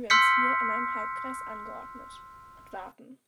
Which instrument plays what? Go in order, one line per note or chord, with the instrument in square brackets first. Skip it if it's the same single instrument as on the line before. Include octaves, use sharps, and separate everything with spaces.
[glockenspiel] C6 E6 F6 G6 B6 C#7